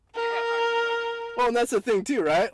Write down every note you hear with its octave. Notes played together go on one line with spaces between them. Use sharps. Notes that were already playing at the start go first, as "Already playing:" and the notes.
A#4